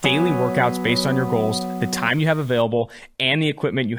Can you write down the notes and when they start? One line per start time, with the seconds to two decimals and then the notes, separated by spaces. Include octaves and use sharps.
0.04 F#3 B3 C#5 G#5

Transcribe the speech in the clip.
daily workouts based on your goals, the time you have available, and the equipment you